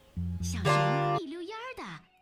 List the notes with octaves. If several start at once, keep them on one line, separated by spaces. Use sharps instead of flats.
F2
F2
D3 G3 A#3 D4 F4